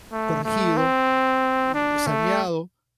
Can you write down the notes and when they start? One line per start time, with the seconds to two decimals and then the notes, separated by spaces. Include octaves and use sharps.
0.12 A3
0.44 A3
0.77 C4
1.74 D4
2.07 A3